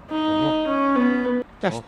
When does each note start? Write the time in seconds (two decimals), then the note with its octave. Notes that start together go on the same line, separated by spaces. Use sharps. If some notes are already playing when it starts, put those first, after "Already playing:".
0.11 D#4
0.67 C#4
0.96 B3